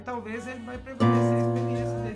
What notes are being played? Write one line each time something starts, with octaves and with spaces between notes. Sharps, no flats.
A#2 B3 D5